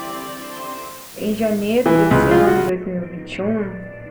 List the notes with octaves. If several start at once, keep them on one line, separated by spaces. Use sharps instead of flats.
E3
C#2
F4
F#4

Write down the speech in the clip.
Em janeiro desse ano, 2021,